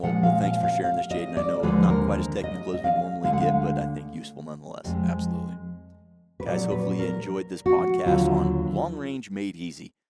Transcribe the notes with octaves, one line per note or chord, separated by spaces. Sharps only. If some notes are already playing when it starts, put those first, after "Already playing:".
A#2 F3 G#3 F#5
F5
F5
F5
F5
D#5
D5
D#2 D3 F3 G#3 B4
A#4
D#5
D#5
F5
D2 D3 G#3 F5
F#5
F5
F2 F3 G#3 D#5
B4
A#2 F#3 D5
B4
A#4
F#4
D#2 D3 F#3 F4